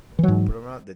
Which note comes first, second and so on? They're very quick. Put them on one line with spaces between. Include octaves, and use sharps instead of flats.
E3 F#3 G#2